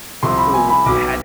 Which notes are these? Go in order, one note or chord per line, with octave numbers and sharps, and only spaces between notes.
C2 C3 F3 C6
B5
G#5
B5
B1 B2 D6